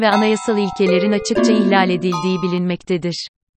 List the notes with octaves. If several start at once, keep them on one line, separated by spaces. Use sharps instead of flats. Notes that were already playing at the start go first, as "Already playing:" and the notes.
F#5 G5 A#5 B5 E6
A4 C5
A#3 B3 F4 F#4 D5
A5 C6 D#6